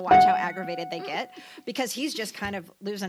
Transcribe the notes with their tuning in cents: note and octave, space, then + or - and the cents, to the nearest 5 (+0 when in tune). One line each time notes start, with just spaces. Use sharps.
F#5 -10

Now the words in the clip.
watch how aggravated they get because he's just kind of losing